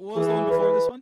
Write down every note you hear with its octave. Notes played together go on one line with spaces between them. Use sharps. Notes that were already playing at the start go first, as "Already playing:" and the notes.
E3 G#4
B4